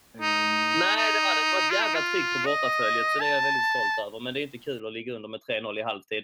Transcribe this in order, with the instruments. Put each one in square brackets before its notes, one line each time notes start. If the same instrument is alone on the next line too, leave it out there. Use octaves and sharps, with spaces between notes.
[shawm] D#4
D#4
F4
D#4
F4
D#5
A5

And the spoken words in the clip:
Um... Nej, det var det Det var ett jävla tryck på bortaföljet så det är jag väldigt stolt över. Men det är inte kul att ligga under med 3-0 i halvtid.